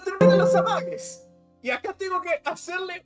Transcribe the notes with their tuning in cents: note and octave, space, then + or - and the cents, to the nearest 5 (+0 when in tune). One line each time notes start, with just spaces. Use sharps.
F3 +0 C5 +0